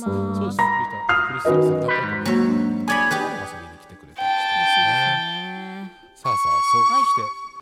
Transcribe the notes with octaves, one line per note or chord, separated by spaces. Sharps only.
G2
A#5 B5 A#6
D#6 F6 C7
D#3 C#4 F#4 B4 D#5
G3 B4
G#2
F#3 A#3 F#4 C#5
D4
G#4 C#5 D5 G#5 B5
G4 G#4 B4
G5 A5
C#6